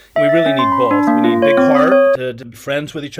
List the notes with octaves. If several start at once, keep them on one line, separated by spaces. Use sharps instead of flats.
E5
A6
C#4
C6
B5
D4
A#3
F4
C#5
C4
D#6
C#5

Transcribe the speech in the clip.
and we really need both we need big heart to, to, be friends with each